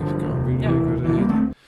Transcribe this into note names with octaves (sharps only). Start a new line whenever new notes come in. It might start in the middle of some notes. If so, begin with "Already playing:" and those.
Already playing: A1 G2 D3 F3
E1 D2 C3
E3
D2 D3 E3
G3 A#3
A3 C4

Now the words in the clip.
Of Mhm, kar, wie ja. ik heette.